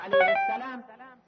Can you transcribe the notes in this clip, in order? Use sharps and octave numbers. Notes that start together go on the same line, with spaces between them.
C#5
F#5
E5
G5